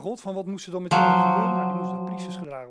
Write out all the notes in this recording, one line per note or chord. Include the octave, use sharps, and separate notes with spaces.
F3 F#3